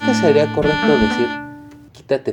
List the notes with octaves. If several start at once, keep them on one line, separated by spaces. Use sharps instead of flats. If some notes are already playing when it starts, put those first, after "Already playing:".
Already playing: A2 D4
F3 D4
F3
A3
G#3
A3
B3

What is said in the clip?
que sería correcto decir quítate